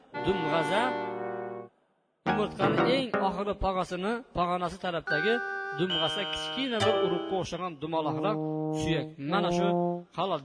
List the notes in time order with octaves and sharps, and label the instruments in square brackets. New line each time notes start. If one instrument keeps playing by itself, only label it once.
[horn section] A#2 G3 F#4 [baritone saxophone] D4
[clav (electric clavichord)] D#2 G4 A#4 F#5 G#5
C#2 A#2 D3 E3
C#2 E3 F3 G3 F#4 A#5
G3 G#3 C4
[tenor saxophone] G4 [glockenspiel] F#6 G6
[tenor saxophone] D#3 [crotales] F#7 G7
[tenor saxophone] G#3 [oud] E4 G4 D5
[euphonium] D#3
F3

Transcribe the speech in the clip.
dumg'aza umurtqani eng oxirgi pog'asini pog'onasi tarafdagi dumg'asa kichkina bir urug'ga o'xshagan dumaloqroq suyak. Mana shu halol